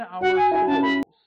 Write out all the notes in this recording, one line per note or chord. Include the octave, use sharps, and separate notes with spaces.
F#4 F#5
G#5
E4 G#5
C#4 A5
B5